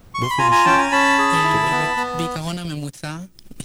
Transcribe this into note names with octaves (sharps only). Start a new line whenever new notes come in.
C#6
C6
B5
F4 G#5 A#5
G#5 A#5
C#4 G5 A5
G#5 A#5
C#4 A5 B5
G#4
E4
B3
B3